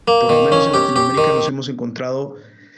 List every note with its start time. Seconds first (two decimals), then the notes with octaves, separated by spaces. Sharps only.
0.08 A#3
0.29 D#3
0.52 C#4
0.74 G4
0.96 G4
1.18 D#3